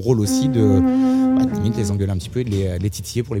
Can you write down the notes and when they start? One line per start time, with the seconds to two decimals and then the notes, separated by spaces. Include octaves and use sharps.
0.25 C4
0.56 C4
1.50 G#3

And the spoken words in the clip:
rôle aussi de, bah, limite les engueuler un petit peu et de les, de les titiller pour les